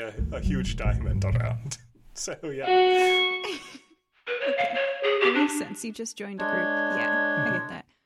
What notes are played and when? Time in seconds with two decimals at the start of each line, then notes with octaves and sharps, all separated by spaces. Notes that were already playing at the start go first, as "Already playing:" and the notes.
0.19 D2 E3
0.42 E1 F#3
0.65 D1
0.85 A1 D2
1.10 G2 F3
1.31 A#2
2.64 F#4 F#5
3.03 C#6
4.27 B4
4.41 C#5
4.58 F5
4.75 C#5
5.03 G#4
5.21 G4
5.35 D4
6.39 G#3 D4 C#5